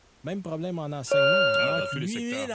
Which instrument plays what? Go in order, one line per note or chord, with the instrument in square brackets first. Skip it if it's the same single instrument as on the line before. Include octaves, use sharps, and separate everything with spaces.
[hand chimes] C#5 [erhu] F6